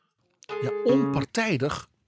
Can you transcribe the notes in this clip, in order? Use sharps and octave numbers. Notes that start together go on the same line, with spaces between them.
G#3 G#4 A4
C#3